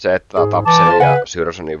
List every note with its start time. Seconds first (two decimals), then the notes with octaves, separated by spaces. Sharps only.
0.37 G#2 G#4
0.66 E3 A5 D6
0.86 F4 C5
1.00 C#3 B4 F#5 G#5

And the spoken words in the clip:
se, että Tapsenin ja Syrsonin